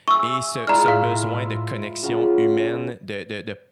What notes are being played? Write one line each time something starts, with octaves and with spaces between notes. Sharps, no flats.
E5 G#5 C#6 E6
G#3 E4 F4 D5 A#5 F6
A2 F5 F6
C#3 F#3 F4